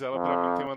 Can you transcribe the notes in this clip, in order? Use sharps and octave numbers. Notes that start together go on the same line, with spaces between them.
F2